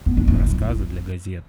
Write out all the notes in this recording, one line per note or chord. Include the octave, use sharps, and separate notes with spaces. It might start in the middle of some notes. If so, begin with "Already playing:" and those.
B3
D4
E4